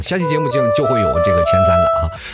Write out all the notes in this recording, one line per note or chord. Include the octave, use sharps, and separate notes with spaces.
B4
D5
E5
D5
E5